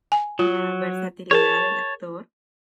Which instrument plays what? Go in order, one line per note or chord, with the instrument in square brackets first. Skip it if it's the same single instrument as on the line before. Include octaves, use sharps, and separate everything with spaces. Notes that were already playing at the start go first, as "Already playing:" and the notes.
[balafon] G#5
[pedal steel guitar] F#3 [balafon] F4
[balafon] G#4 A#4 [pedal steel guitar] C#5 A5